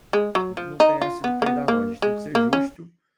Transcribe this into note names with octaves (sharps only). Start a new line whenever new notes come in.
G#3
F#3
F3
D#4
F4
B3
A#3
B3
A#3
G#3
A#3
C#4